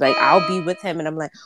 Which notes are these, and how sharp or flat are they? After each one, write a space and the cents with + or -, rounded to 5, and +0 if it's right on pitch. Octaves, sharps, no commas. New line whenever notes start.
E4 +0 D#5 +0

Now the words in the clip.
Like I'll be with him and I'm like,